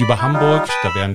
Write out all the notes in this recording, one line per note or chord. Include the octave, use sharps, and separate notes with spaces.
D5 B5
E4
G3 D#4 F4
B4 G5 A5 D#6
B5 E6